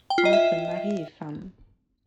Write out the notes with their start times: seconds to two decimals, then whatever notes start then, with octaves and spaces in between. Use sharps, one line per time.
0.10 G5
0.18 F4
0.25 D#5
0.33 E5